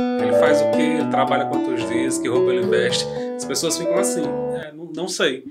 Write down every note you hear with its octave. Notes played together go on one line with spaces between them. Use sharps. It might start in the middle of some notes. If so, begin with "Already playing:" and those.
Already playing: B3 B4
A2
D5
B4
D4 D5
B3
B2
F#5
A5
B2 F#5
D4 E4
F#2
E4
F#2
F#3 F#4
D2
A4
B4
D2
B3
E2
E4
D5
B3 B4
D2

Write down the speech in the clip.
Ele faz o que? Ele trabalha quantos dias? Que roupa ele uhum. veste? As pessoas ficam assim, é, não, não, sei.